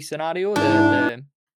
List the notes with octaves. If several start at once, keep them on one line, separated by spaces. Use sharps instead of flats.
G#2 D4 E4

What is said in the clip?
scenario, the the